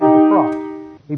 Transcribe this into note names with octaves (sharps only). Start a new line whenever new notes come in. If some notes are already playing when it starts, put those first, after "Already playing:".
Already playing: D#4 G4